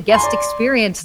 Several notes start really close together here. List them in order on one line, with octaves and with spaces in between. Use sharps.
G#5 C6 A#5 D5